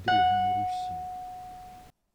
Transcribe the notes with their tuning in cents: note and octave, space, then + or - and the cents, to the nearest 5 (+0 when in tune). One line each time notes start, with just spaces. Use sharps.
F#5 -15